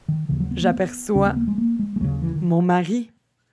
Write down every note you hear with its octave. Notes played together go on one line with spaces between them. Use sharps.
D#3
D#2 C#3 E3
F#3
B3
A#3
B3
D#2 C#3 C#4
B3
A#3
G#3
A#3
G#3
G#3
D#2 C#3 F#3
E3
D#3